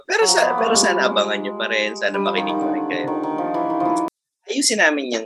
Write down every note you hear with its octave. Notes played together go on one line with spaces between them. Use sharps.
F#3
F3
B3
A#3
A3
G#3
G3
G#3
G3
F3
D#3
D#3
D3
D#3
D#3
F3
E3
D#3
F3
E3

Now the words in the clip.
pero, sa, pero sana abangan nyo pa rin. Sana makinig pa rin kayo. Ayusin namin yan.